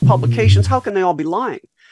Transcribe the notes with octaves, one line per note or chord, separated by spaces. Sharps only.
B2
A#2
G2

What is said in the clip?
publications. How can they all be lying?